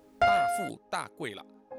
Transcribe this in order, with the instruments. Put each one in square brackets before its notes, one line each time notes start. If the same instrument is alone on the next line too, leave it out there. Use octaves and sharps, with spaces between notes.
[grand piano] F5